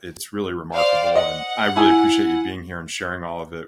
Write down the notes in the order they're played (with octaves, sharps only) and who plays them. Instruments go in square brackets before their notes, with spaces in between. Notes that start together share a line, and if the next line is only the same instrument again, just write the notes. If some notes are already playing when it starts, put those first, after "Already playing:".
[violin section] C5 D5 F5
[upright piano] D#5 [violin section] F#5
[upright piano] E4 G#5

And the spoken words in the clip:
It's really remarkable. And I really appreciate you being here and sharing all of it.